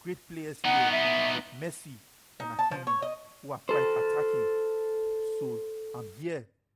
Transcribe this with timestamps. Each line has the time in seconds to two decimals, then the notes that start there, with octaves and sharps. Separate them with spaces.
0.65 B3 D#4 F#5
0.92 E5
2.40 D#4
2.59 A5
2.71 F3
2.87 C#5
3.02 D#5
3.69 A4 C5